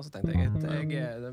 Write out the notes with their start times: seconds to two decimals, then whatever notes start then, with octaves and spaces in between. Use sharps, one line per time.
0.24 E3
0.34 F2
0.45 G#2
0.55 D#3